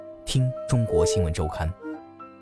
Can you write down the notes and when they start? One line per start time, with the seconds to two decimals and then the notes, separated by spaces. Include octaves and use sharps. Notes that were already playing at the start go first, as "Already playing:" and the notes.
Already playing: D#5
0.38 D#5
0.89 A4
1.40 F#5
1.53 D#5
1.79 D#4 A#4